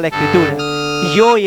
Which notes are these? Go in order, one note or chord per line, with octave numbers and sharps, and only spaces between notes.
G2 D3 A4
D#6 F6